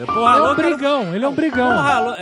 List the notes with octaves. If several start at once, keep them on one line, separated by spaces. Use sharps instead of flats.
D6
D#6
F6
F#6
F6
F#5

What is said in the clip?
Porra Ele é um louca era- brigão, ele é um brigão. Porra louca.